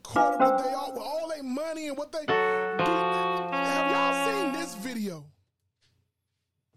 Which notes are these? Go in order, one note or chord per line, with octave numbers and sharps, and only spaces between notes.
D4 F4 B4 F5 G#5 D6
C#4 F#4 C5 G5 E6
F#3 F#4 A4 F#5
F3 F#4
C#4